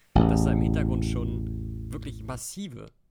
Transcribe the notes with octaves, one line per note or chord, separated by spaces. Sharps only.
A1 E2